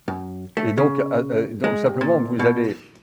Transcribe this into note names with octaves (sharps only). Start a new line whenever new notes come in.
F#2
A3
C#3
G#3
C2
A#2
B2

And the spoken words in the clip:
Et donc, euh, euh, donc, simplement, vous allez